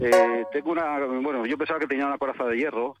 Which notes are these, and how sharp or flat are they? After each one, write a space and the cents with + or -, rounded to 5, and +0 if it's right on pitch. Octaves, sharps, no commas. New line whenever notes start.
C#5 +0 F#5 -20 A#5 +15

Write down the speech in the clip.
Eh, tengo una, bueno, yo pensaba que tenía una coraza de hierro.